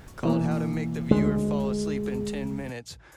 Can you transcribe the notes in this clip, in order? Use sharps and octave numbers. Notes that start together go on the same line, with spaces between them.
B2 E3 A#3
D2 G#3